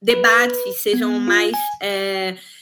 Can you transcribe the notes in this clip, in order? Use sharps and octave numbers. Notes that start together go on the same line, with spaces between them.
B4
B3
F4
G#5